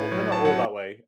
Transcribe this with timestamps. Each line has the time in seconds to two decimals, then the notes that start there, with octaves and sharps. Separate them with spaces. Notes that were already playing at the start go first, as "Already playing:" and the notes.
Already playing: A2 B4
0.12 F#3
0.32 A5
0.45 F#3 F#5